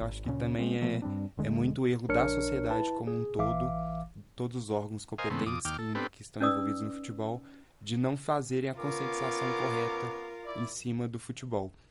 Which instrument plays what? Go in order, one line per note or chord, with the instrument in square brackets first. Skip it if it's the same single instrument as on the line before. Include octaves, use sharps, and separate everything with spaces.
[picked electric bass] G#1
D2 A#2 C#3 C#4
G#3 A3 C4
B2 F3 A3 B3
G2 G3 C4 D4
E1 D3 G#3
[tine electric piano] A#1 D4 A#4 C#5 F6 C#7
E4 B4 A5
G#4
A1 E3 E5 F5 D6
[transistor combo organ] A#4 C5 D#5 F5 G#5
G#2 C#3 E3 A3 B3 C4
F2 D6 D#6
D#2 G5 D6 F6
A4
B3 C4 D4 G4 A4 B4
[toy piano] C#4 D#4 B4 D5 D#6 E6
[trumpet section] B3 C#4 D6 [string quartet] F4 A#4
[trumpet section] E4 D5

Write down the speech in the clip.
Eu acho que também é, é muito erro da sociedade como um todo, todos os órgãos competentes que, que estão envolvidos no futebol, de não fazerem a conscientização correta em cima do futebol.